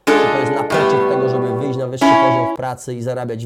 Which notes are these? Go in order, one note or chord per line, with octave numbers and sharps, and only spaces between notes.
G#3 D4 F4 A4
A2 G3 B3
C#4 E4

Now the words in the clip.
czy to jest na poczet tego, żeby wyjść na wyższy poziom w pracy i zarabiać